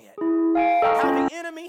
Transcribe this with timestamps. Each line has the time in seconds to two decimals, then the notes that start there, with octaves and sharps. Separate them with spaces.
0.18 E4 G#4
0.55 F5 G#5 D7
0.82 A4 D#5 G5 A#5 C#6 F6
1.03 C#4 F4